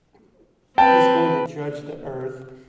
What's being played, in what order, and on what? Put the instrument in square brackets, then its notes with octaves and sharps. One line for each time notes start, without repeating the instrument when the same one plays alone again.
[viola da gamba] C4 B4 [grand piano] G5 A5